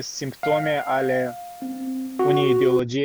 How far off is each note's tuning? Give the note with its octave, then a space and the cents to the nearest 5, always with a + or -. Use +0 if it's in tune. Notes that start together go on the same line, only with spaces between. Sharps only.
F5 +10
C4 +0
F#4 +5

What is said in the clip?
sunt simptome ale unei ideologii